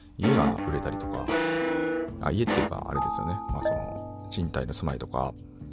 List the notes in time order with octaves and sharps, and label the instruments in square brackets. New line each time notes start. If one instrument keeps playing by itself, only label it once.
[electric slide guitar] G#2 A3 C#4
G2
E4 A#4 B4 E5
G#3 D4 E4 G#4 B4 D5
[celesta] G#5 A5 D#6
[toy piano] E4 D#5